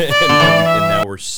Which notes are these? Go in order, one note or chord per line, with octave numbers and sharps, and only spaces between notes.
D5
D3
E3
E5